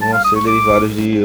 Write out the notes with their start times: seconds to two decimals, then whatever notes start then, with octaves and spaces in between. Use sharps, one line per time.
0.01 A5
0.13 F5
0.24 D#6
0.36 C#6
0.47 D6